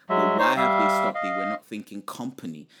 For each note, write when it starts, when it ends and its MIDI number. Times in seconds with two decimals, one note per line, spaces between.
0.09 0.37 54
0.09 0.37 56
0.09 0.37 76
0.39 0.53 63
0.39 0.53 72
0.39 0.53 73
0.57 1.09 55
0.57 1.09 76
0.57 1.09 77
1.15 1.55 75
1.15 1.55 77